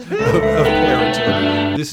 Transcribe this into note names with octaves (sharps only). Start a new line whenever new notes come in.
C#2 A3 A4 A#6
B4 E5
B3 D#4 G5
A3
G2 D4 F#4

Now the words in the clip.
of, of, parenthood. This